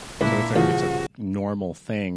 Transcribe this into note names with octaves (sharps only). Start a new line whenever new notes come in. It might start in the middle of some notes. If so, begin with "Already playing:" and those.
C#2 A#2 D4 E4
A1 G2 C#3 F3 F#4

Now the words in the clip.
So it's a it's a normal thing.